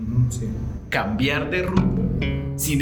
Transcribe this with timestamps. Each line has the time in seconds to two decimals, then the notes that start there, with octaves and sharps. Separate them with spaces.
1.77 F1
2.21 C#3